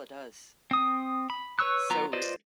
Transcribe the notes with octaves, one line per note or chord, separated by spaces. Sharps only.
C4 D#6
B5
B4 C#5 C#6 E6 F#6
F#3 B3 F4 A#5
F4 B4 C5 D5 D#5